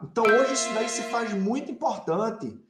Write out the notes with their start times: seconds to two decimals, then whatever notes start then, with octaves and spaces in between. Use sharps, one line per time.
0.25 A#3 F4 E5 E6 G6 D7